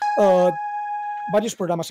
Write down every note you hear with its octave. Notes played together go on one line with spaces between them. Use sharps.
G#5